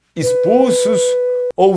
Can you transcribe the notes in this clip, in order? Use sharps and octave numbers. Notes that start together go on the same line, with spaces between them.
B4